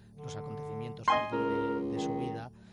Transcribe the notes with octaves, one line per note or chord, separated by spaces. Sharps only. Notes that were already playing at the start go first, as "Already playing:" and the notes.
D3
D#5 G#5 C6
C#2 A#4
D#3